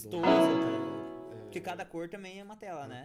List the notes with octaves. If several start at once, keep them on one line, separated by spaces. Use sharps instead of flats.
F#3 B3 C#4 E4